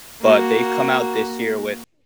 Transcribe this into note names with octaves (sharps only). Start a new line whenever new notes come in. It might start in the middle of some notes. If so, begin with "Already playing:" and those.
A#3 F#4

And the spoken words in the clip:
But they've come out this year with